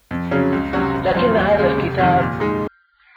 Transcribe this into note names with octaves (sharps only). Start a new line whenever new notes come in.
F2
C#3 F#3 C#4
C#2
C3 F#3 C#4 F#4
G#1
F#2 F3 C4
D#2
C#3 G#3
F1
F2 D#3
A#2
G#3 D#4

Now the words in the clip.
لكن هذا الكتاب